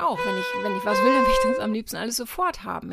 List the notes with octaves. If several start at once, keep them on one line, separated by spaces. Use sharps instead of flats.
B4
C5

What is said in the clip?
auch. Wenn ich, wenn ich was will, dann will ich das am liebsten alles sofort haben,